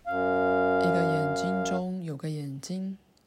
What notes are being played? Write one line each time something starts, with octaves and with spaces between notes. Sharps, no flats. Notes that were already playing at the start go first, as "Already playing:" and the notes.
F#2 F5